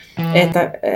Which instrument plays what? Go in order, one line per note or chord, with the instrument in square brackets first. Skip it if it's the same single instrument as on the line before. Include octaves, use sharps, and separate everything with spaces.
[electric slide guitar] E3